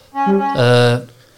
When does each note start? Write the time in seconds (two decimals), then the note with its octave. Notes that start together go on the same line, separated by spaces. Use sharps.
0.14 C#4
0.26 G3
0.37 C#4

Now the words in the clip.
uh,